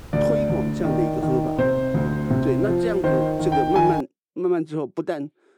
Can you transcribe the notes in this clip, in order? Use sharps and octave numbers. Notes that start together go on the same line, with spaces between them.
D2 D5
D2
D#3
D#3
C3 C5
D2
C3
F3
D#3 C5
D#3
G5
D#3 G#5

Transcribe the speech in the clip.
推广这样的一个喝法。嗯，对。那这样子，这个慢慢慢慢之后，不但